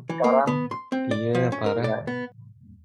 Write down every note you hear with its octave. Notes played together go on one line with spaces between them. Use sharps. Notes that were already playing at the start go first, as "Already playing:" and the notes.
E3
A#3
B3
C6
C4
D5
F3
C#4
A#4
D5
B3